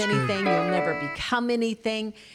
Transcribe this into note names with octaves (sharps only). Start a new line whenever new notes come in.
B4
A4
G#4
F#4
D4 E4 A4 D5 F#5
G#4
F#4
E4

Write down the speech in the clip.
anything, you'll never become anything,